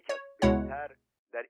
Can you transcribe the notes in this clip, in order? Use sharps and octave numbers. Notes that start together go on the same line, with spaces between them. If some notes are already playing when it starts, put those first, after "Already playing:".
C#5
C#2 B2 G#3 E4 C#5 F#5